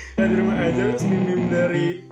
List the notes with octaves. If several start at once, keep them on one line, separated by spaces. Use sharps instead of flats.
B1 A3
G1 F2 A#2 D3
B2
B2 E3 F#3 G3
D#1 A#1 E2 A#2
D3